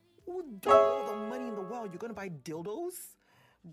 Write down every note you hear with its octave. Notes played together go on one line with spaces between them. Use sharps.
G#4 C#5 E5